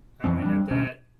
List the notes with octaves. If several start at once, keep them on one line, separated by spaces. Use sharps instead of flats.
F2 E3 F3 C4
G3 D4
D2 B2 C#4